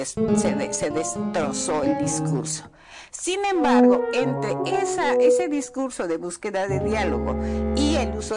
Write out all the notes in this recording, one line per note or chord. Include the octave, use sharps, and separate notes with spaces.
A3
G#3
D4
F4
G#3
C4
C#4
D#3
B3
A#4
C#3
F#4
B3
F2 C#3
D2 G#4